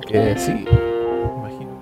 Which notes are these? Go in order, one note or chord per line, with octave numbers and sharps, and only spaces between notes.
C4
D4
C4 F4
F4 A#4